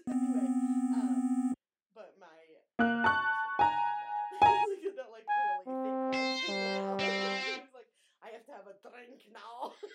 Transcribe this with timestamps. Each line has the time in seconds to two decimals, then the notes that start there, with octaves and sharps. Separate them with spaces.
0.07 B3 C4
2.79 A#3 F#6
3.04 A5 C#6 F#6
3.59 G#5 A#5
4.42 G#5 A#5
5.29 G#5
5.67 C4
6.14 C5
6.49 G3
7.00 C4